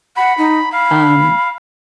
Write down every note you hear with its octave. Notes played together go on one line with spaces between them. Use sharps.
F#5 B5
D#4
F5 B5